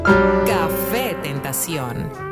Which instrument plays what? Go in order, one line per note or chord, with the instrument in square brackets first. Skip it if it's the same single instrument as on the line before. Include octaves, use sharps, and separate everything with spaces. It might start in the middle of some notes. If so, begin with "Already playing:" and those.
[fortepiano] F#3 G3 F6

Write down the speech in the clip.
Café Tentación.